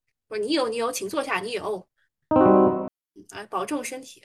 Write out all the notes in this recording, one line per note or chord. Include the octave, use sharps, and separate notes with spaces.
G3 C4 D#4 F#4